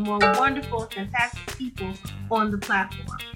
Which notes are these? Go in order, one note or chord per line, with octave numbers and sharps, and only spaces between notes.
A4 D5 G#5 E6 F#6 A#6